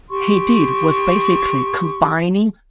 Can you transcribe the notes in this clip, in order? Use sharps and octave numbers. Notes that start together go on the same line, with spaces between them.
G4 C6 C#6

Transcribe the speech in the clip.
he did was basically combining